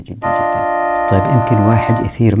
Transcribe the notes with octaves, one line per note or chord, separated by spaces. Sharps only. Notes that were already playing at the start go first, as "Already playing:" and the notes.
D4 F4 D#5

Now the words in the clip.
جدا جدا. طيب يمكن واحد يثير